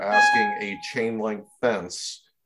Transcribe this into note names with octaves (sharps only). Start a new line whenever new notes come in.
G#5